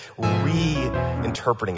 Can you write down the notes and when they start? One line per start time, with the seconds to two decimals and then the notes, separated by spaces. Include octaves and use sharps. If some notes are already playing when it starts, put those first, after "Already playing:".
0.23 G#2 F3 A4 E5 G#5
0.55 B1
0.75 C#4 E4 C#5
0.94 E2 B2 C5 E5 G#5
1.16 C2 A#2 C#4